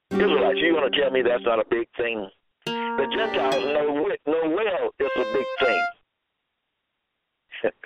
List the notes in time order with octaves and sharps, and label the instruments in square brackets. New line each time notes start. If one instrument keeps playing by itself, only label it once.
[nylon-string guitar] G3 C#4 F#4 G4
[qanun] A#3
[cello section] D4 G4
[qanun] G#5
[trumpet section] C5
F5